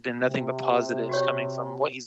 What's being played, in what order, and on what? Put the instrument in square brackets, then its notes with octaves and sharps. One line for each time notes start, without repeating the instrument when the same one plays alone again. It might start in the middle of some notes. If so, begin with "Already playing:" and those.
[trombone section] C3
[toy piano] F#4 G4 C#5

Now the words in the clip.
been nothing but positives coming from what he's